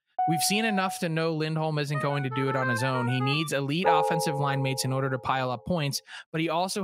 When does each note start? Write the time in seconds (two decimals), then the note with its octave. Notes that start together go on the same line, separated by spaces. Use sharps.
0.18 F#5
1.94 D#5
2.09 F#5
2.31 A4
2.47 A4
2.61 C5
2.78 A5
2.94 A#4
3.08 F#5
3.20 G#4
3.33 D6
3.84 A4 C5 G#5 A#5